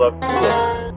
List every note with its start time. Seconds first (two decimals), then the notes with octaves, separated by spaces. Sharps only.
0.22 C4
0.29 B3
0.36 F#4
0.43 G#3
0.50 A#3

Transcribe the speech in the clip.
love tulips